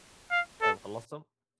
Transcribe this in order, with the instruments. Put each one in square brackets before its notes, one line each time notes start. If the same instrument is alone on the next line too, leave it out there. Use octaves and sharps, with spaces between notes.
[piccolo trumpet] F5
A4